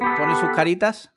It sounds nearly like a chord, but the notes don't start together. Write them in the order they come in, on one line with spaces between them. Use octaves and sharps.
B3 G4 A4 B4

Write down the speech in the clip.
su, pone sus caritas,